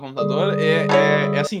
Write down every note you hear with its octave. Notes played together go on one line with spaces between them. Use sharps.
D3 G3 G#4
B2 E4 C#5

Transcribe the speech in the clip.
computador, é, é, é, assim,